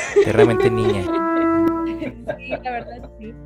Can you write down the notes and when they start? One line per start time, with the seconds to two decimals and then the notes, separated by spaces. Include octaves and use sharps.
0.23 E4
0.42 F#4
0.63 F#4
0.84 F4
1.05 E4